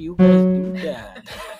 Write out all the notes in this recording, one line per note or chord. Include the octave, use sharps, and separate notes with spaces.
F#3